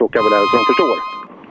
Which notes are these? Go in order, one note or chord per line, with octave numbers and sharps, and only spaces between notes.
C6 D#6